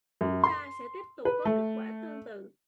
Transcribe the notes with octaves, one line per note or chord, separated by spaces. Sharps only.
F#2
C6
B4
A3